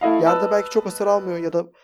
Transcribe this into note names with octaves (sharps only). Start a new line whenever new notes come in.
A3 E4 D#5 F5
B4 D#5 A5 E6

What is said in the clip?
Yerde belki çok hasar almıyor ya da